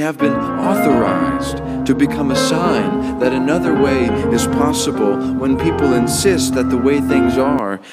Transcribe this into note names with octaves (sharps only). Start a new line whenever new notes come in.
A#2 C#4 C#5
A#1
C4
G#3 D#5
A#2 F5
A#1 D#4 D#5
C3 C#4 C#5
C#2
C#2
D#3
C3
C#2
D#3
D#2
D#2
C#5
A#3 C4 C5
D#3 A#3 A#4
D#2 G#3 G#4
C3 G#3 G#4
C2
C2
F3 D#4
C3 F4
C2 F4
D#2 G3 G4
G#3 G#4
F1
C4 C5
F1 F4
C#3 G#3 G#4
D#2 A#3 A#4
F1 C4 C5
C3 A#3 A#4
F2
C4
G3 G4
C3
F2
D#2
F1 A#4
G#4
F3 G4
C#3 F4
D#2
F1
C3
F2
F2
G3
C3
F2
A#2 F4
C2
C4